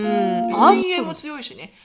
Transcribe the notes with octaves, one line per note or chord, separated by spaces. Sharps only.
A#3 F4 F5
A#3 C#4 E4 A4 C5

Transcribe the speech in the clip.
ん。水泳も強いしね。